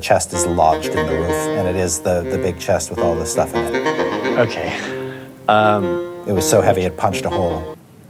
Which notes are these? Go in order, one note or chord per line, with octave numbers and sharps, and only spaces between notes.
F3
D#3
C3
D#3
C3
D#3
C3
A#2
C3
A#2
C3
D#3
F2
G#2
C3
A#2
F2
G#2
C3
F3
F3
D#3
C3
F3
D#3